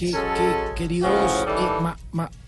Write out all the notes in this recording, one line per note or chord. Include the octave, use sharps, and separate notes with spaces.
F#3 G#3 C#4 A4
A2 C#3 F3 C#4 F#4
D#3 E3 G3 A4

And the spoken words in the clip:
que, que, queridos eh, ma- ma-